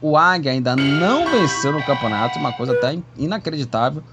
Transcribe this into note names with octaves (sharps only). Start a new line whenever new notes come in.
E4 G4 F6 C#7 F#7
B5 C#6 G6
F#5 G5
B4